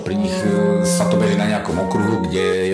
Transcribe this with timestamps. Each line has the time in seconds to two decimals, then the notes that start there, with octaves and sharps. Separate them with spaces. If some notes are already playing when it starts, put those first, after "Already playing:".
0.08 F#3
0.29 C#5
0.41 F3 C5
1.70 F#3 A#4
2.35 G#4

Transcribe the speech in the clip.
Pri nich e, sa to beží na nejakom okruhu, kde